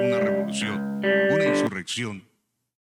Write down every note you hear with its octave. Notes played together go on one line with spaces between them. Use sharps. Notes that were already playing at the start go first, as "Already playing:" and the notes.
Already playing: G3
C#2
C#2
G3
D3